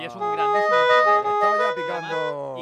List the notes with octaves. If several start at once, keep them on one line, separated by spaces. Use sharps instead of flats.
G#4
G#4
D#5
B4
D#5
G#4
G#4
D#5
B4
B4
G#5
B4